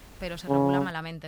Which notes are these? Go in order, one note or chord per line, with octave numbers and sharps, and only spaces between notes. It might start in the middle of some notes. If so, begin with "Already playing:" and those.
C#3